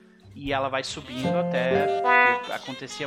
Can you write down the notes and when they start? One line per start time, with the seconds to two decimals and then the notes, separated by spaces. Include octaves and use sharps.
1.23 F3 C5
1.71 G4 D#5 F5
2.04 B3